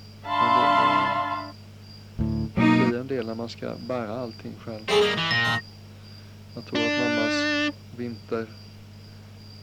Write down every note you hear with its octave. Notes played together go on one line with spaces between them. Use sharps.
D4 E5 F5 A5 B5 C6
D2 A2
B2 F#3 A#3 D#4
G3 A3 C4 E4 G#4
G3 A#3 D#5
E3
A#2 A#6
D#3 C6
D4